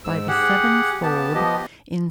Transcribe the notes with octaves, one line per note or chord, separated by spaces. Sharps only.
G#2 E6
G4 G#4 F#5
B3 G4 A5
F3 B3 G4 D#5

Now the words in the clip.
by the sevenfold in